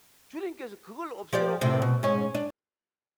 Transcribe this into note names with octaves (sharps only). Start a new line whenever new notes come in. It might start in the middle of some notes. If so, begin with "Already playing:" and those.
F3 G4 D5
A2 C3 C4
B2
G#2 C#4
D4